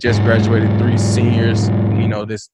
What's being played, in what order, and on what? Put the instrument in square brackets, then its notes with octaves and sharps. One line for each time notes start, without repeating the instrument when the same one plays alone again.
[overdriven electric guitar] B1 G#2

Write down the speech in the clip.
just graduated three seniors, you know, this